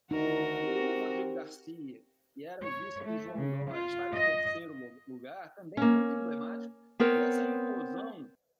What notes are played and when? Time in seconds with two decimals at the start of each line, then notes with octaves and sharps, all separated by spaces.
0.11 D2 D#3 D#4 F#4 A#4
0.64 C4 G4
2.64 C#5
3.04 A3
3.40 C#3
3.72 F4
4.13 D#5
5.77 A#3 C#4
7.00 B3 C4 A#4 C#5